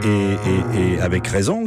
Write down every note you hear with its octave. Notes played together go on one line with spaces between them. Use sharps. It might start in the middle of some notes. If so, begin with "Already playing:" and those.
Already playing: G#2
B2
A#2
A2